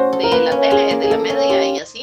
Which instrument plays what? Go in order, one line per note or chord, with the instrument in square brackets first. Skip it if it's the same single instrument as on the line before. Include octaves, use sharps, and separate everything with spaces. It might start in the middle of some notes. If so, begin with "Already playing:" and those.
Already playing: [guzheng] A3 C#4 F#4 [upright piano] C5
[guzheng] A4
[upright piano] A#4
[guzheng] A#3 [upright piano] B4
[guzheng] C#4
[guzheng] F4 [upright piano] G#4
[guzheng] A#3
[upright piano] G#4
[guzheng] A#3 [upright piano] A4
[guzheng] C#4
[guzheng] F4 [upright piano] G4